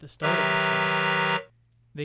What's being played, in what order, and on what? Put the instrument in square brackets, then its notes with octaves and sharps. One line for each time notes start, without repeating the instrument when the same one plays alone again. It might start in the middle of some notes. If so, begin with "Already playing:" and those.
[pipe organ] D#3 F#3 G4 B4 E5 A#5